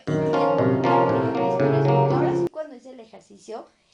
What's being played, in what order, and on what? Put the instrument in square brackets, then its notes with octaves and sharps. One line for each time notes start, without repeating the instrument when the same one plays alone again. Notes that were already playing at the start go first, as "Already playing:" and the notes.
[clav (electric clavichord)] F#2 [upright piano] D#3
[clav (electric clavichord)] F3 A#3 C#4 F4
[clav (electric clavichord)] F#2 [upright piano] C3
[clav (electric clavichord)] F3 A#3 C#4 F4
[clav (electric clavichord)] A2 [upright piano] C3
[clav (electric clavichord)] F#3 A#3
[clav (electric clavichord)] A2 [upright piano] C#3
[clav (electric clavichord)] F#3 A#3
[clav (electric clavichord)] C#2 [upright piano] F3